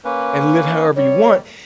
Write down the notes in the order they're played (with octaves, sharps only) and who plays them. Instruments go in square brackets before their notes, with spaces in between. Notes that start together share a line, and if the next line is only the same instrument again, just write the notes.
[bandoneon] A#3 C#4 B4
[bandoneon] G3 [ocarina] C#5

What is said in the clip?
and live however you want